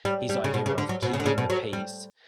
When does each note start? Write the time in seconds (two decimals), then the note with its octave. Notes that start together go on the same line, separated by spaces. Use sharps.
0.05 G3
0.29 G3
0.44 C#3
0.54 B2
0.66 C#3
0.78 D3
0.89 F#3
1.03 B2
1.14 C#3
1.20 D3
1.26 C#3
1.38 B2
1.50 F#3
1.73 G3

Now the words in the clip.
his idea of keeping the peace,